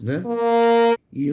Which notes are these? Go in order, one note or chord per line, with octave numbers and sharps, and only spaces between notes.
A#3